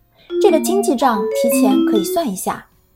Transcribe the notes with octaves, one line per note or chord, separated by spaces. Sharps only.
F4
A#3
F5
B5
A4
C#5
C4
E4
F#4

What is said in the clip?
这个经济账提前可以算一下，